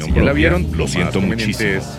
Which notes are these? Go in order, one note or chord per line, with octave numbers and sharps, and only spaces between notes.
D#2 D#3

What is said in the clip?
si ya la vieron, lo siento muchísimo.